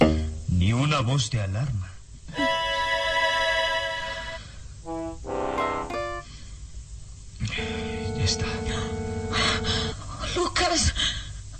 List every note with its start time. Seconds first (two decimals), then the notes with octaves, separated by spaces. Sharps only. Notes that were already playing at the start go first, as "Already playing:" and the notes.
0.01 D#2
2.34 C#5 E5 B5 G#6 A6
4.85 E3
5.26 E2 G2 C3
5.58 D#5 E5 C6
5.90 F4 D5
7.58 E2 G2 A3 A#3 A4 F#5